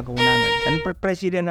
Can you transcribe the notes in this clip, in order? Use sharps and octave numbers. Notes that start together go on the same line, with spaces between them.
A#4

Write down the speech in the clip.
kewenangan. Dan presiden